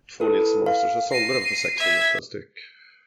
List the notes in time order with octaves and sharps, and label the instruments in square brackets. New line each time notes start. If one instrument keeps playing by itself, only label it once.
[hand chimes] E4 A4 B4
F5
[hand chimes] A#6 [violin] C7 D#7
[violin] E5 G#6